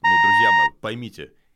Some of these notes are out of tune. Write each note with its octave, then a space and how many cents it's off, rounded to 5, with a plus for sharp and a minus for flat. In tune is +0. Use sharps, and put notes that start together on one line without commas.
A#5 +0